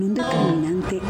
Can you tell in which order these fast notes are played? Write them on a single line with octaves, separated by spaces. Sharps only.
E4 B3 C4 E3 D3